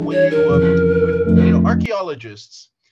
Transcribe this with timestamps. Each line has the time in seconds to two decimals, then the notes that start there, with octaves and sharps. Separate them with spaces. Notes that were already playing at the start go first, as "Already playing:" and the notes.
Already playing: E3 G3 D4 A4
0.12 C#5
0.31 A#4
0.49 F2 C#3 E3
1.25 F2 D3 A3